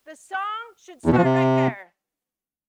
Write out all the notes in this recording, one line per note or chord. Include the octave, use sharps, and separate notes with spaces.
E2
B2
F3
C3